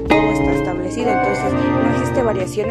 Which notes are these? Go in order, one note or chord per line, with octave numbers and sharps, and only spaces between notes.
C#3 D#4 G#4 C6
C3 C4 D4 C5 F#5
A#2 G4 A#5 D#6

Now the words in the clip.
todo está establecido, entonces no existe variación